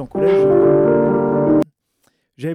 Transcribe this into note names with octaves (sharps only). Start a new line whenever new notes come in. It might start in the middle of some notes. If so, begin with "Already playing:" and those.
G3 G4
D3
F4
D3
A#3
G3
D3
D#4